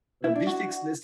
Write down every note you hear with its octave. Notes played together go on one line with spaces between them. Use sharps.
E4
D4
F#4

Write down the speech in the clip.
oder am wichtigsten ist